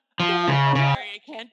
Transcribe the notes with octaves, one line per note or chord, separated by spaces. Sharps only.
F3
C#3
C#3